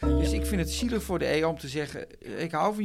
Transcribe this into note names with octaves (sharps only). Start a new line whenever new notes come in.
C#2 C3 D4 A#4 E5